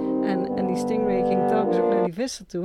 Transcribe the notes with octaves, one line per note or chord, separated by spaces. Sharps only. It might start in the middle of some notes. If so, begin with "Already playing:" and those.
Already playing: D#3 G3 C4 D#4
G2 D3 G3 B3
F3 A#3 D4 F4 A#4